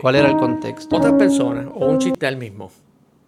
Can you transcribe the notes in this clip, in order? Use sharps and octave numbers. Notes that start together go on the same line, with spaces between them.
D#4
D#4
C#4
C4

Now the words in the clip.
¿Cuál era el contexto? Otras personas o un chiste al mismo.